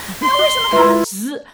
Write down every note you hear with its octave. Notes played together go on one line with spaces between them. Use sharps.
C6
G#3 E4 F4 B4 E5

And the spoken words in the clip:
那为什么他们直？